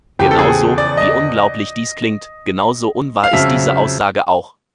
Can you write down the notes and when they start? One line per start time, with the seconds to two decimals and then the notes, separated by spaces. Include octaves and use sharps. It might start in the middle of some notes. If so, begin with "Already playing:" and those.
0.19 E2 C#3 F3 G4
0.31 A4
0.39 G#4
0.78 D5
0.97 D#5
3.24 F5
3.33 F2 C#3 F#3 E5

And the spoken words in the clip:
Genauso, wie unglaublich dies klingt, genauso unwahr ist diese Aussage auch.